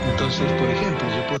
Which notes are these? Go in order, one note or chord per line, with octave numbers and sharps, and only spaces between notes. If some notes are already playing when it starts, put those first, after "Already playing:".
Already playing: G2 F3 C4 E4
F2 E3 G3 C4 F4
D3 A3 C4 E4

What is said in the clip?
Entonces, por ejemplo, yo puedo